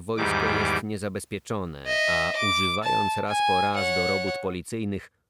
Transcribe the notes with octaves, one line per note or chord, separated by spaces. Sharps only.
E2 G#2 D#3 G3 D6
D#5 E5
D6
A5
G#5
C#5 F#5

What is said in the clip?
wojsko jest niezabezpieczone, a używając raz po raz do robót policyjnych,